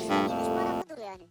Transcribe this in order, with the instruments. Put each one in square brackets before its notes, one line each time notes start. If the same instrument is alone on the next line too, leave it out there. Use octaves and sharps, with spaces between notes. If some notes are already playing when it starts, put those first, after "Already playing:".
Already playing: [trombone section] C2 A#2 F3 A3
[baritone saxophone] G2
F2